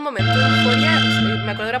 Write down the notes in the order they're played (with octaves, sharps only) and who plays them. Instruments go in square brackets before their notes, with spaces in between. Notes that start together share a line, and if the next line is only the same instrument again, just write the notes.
[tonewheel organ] A2 F5 E6 G6